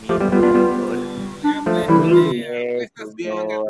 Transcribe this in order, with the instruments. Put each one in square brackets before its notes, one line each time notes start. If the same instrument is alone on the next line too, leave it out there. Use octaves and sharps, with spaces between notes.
[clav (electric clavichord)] F3 A3 [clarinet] G4
[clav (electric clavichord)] G3 B3
[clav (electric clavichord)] G3 B3 [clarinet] F4
[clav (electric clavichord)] B3 D4
G3 B3
[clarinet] D4
[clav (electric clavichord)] F3 A3
[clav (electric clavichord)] E3 G3 [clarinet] E4
[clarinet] F4